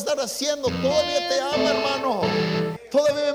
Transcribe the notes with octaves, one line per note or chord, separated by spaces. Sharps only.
F2
F4
A3 C4 G#4 A4 D5
E3 G3 A4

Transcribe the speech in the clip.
estar haciendo, todavía te ama, hermano. Todavía